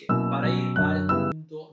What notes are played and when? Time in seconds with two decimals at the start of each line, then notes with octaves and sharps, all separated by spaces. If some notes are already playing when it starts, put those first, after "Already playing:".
0.09 B2 F#3 A#3 C#4 E4 E6
0.43 B2 F#3 C#4
0.76 F#2 D3 F#3 F#6
1.09 C#3 G3 B3 E4 E6